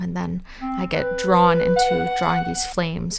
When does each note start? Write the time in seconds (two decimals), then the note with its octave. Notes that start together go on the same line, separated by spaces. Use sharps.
0.61 C4
0.94 B4
1.77 F#5